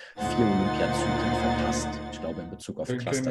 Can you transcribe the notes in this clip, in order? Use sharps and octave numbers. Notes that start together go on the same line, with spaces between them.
D2 A#2 D#4 C5 F#5 A6